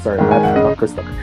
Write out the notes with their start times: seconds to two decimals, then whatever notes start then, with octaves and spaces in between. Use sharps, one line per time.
0.18 G#2 D#3
0.31 G#5
0.43 F#5
0.56 C#3 D#5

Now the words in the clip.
Sorry, my bad, not Chris Tucker.